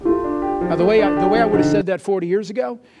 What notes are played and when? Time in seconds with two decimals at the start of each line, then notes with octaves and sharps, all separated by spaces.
0.01 G4
0.05 A3 F4
0.24 D4
0.42 G4
0.61 F3
0.79 A3
0.98 D4
1.17 G4
1.36 F3
1.53 D3 D#4